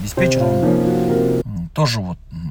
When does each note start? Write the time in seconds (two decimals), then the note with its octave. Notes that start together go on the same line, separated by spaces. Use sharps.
0.17 C3 C5
0.40 F4
0.62 F3 A#3 C#4 D#4
0.86 F#4
1.09 C3 A#4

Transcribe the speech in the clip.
Диспетчер, он тоже вот